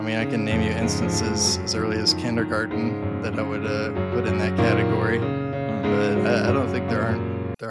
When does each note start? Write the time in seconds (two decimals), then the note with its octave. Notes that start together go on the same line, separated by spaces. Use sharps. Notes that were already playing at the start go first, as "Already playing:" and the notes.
Already playing: D#3
0.19 C#3
0.51 F2
0.82 G#2 C#3 G#3
1.02 F3
1.14 F2
1.23 G#2 G#3
1.45 F#2 F#3
1.76 D#3 F3
2.08 D#3
2.39 D#3
2.70 G#2 C#3 G#3
3.02 F#2
3.33 C#3
3.64 C#3
3.95 F#2 F#3
4.12 F#3
4.27 F#2 F#3
4.43 F#3
4.58 A#2 D#3 A#3
4.90 D#3
5.22 C#3
5.53 C#3
5.83 G#2 C#3 G#3
6.15 C#3 F#3
6.46 F#2 F#3
6.68 F#3
6.77 C#3
6.88 A#2 A#3
7.09 F#2